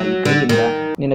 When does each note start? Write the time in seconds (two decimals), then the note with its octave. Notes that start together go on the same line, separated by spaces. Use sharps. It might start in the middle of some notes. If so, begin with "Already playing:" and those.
Already playing: F#3
0.25 D3
0.49 D#3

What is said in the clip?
ಈ ಕೈಯಿಂದ. ನಿನ್ನ